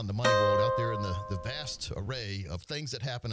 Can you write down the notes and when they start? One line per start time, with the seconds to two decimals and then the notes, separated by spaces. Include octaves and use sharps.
0.25 C5 D#5